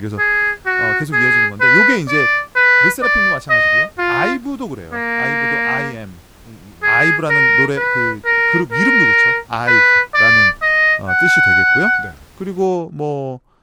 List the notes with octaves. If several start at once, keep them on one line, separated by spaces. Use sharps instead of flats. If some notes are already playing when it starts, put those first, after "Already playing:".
G#4
F#4
G#4
B4
D5
B4
D5
D#5
F4
A#3
G#4
A#4
B4
A#4
A#4
B4
D5
D#5
F#5